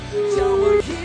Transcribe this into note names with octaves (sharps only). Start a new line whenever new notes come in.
G#4
G4
G#4